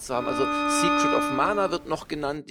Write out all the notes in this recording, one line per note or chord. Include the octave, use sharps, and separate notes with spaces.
D4 D#6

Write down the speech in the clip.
zu haben. Also Secret of Mana wird noch genannt,